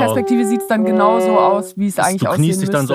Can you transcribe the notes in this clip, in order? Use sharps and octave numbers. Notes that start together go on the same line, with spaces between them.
G4
F#3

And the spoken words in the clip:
Perspektive sieht es dann genauso aus, wie es eigentlich du aussehen kniest dich dann so